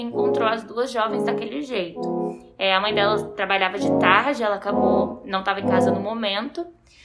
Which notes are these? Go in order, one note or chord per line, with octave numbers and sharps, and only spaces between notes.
A#2 F#3 C#4 F4 G#4
D#3 G#3 C#4 G#4
F3 G#3 B3 F4 G#4
F#2 D#3 A#3 F4 G#4
G#2 D#3 F#3 A#3 C#4
F2 F3 G#3 B3
G#2 F3 B3